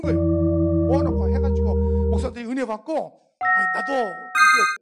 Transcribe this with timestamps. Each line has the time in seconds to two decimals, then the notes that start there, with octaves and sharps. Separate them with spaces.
0.03 F2 E3 E4 D5
1.08 D#2 G3 A#4
3.41 F#5 E6 A#6
4.35 D#6 F6 G6 C7